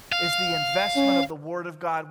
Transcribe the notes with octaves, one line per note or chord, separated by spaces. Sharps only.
F5
C#4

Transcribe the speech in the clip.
is the investment of the Word of God.